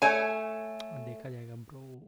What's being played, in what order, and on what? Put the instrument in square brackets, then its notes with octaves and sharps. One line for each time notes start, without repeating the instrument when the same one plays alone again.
[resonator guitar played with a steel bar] A3 C#5 G#5